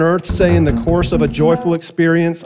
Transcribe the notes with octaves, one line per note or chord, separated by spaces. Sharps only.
F2
F2
F#2
A#2
B2
B2
A#3
B3
A#3
B3